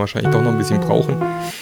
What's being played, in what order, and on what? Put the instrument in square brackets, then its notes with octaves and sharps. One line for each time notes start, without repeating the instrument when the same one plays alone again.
[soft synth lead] D3 [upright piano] F#4
[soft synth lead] F3
E3
D#3
E3
[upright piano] F4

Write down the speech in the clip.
wahrscheinlich doch noch ein bisschen brauchen.